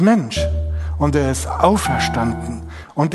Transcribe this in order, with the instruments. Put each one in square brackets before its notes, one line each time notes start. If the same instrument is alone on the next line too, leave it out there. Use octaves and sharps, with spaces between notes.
[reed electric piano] D#2 [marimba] D5
[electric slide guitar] A#2 E3 F#5 [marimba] G5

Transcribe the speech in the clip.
Mensch und er ist auferstanden und